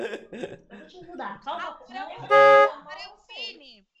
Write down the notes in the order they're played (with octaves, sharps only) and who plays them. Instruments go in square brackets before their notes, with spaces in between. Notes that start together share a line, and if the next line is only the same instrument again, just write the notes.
[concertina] G#4 [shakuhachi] C#5